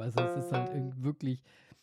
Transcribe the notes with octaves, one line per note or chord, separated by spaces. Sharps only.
F3
F#3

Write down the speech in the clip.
Also es ist halt irgendwie wirklich,